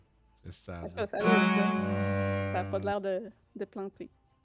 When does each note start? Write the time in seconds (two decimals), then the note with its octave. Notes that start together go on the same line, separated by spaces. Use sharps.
1.22 F#3 G#3 F#4
1.79 G2